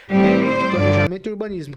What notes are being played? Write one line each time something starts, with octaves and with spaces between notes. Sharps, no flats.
A2 G3 C4 G4
C5
G2 D3 D5